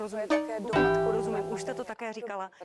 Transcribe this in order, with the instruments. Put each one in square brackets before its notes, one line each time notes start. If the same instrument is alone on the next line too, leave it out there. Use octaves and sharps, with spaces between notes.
[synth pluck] D#4 D5 C#7
[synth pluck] G#1 D4 [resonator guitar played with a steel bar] E3 G4